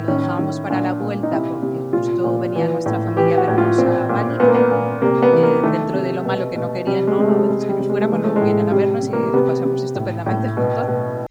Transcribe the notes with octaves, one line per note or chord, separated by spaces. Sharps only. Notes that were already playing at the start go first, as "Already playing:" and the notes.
Already playing: A2
D#3 C#4
D#3
A#2 D4
A#2
D#4
C3 E4
C3
A#2 F4
A#2
E3
A2
E3 G4
F#4
A2
F4
A#2 C4
A#2
A#2 B3
A#3
B3
A#2
C3 A#3
B3
E3
A#3
D#3 A3
C3
B2
B2
C3 G3
G#3
C3 G#3
A3
C3 G#3
G3
C3
G#3
A3
E3 G#3
A3
G#3
A2
C3 G3
C3
A#3
C3 B3
C3
A2
A2
B2
B2